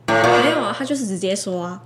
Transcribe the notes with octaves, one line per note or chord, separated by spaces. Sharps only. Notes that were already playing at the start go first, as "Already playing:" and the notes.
A2
A#2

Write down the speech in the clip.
没有啊，他就是直接说啊。